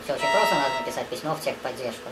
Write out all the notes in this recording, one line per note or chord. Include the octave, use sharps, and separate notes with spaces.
E5 A#5